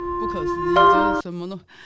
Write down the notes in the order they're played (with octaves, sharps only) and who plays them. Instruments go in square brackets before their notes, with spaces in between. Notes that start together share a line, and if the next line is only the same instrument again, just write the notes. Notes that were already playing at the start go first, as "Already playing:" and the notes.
Already playing: [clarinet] F4
[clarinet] G4 [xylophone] D5 F5 C6 F6
[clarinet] D#4